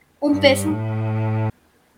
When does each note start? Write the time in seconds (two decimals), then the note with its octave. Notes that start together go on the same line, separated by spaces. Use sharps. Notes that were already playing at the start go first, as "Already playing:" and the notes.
0.29 G2
0.66 A2